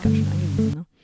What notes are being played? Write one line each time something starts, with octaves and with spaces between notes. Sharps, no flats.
G2 D3 A3
A3